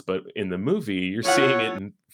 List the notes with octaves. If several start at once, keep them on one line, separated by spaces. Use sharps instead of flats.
A2 F4 C#5 F#5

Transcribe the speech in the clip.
But in the movie, you're seeing it in